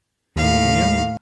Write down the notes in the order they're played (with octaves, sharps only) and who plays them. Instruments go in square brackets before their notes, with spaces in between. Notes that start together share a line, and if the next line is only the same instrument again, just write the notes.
[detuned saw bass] D#2 [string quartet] A2 F5